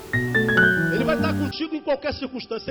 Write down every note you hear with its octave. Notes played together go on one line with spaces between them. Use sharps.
B2 A#6
A3 A6
G#6
F#3 F#6
G6
E3
A#3
G2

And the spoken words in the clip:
Ele vai estar contigo em qualquer circunstância.